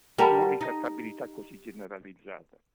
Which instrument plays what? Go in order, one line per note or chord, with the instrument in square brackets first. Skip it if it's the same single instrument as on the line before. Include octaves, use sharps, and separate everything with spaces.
[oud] G3 F#4 A#4 [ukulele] G5 A5 B5
[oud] D#4